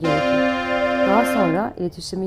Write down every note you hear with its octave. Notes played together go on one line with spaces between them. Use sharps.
C4 F4 D5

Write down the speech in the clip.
gerekir. Daha sonra iletişimi